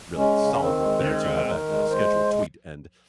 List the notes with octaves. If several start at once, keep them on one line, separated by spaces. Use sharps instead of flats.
G#3 C#4
C#3
D#3 C4
G#3
G#3
D#3
D#3 A#4
G#3
G#3 C5